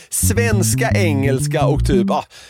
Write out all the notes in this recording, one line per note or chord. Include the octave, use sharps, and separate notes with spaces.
F#2
G#2
A2
C3
G#2
B2
D3
C#3
A#1
G3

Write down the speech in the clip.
svenska, engelska och typ, ah,